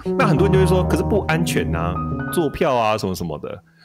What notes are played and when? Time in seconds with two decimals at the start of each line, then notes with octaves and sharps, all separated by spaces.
0.05 F#3
0.21 D#3
0.37 D#2
0.53 D#2
0.69 F#3
0.85 D#3
1.00 D#2
1.16 D#2
1.33 B3
1.48 C#3
1.63 D#2
1.80 D#2
1.95 B3 D#6
2.11 C#3
2.19 F#6
2.28 D#6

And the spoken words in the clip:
那很多人就会说，可是不安全呐、啊，作票啊什么什么的。